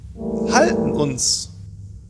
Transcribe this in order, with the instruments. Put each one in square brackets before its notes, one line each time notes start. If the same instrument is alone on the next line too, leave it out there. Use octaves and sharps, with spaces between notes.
[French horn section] E3 G3 A3 A#3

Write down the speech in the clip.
halten uns,